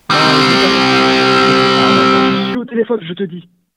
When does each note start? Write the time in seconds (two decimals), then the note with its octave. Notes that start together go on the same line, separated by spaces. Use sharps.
0.11 G3 C4